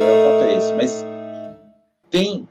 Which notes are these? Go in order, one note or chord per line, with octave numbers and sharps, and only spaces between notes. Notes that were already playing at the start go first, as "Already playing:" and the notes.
Already playing: A2 A3 D#4 A#4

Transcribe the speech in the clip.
é, o fato é esse, mas tem,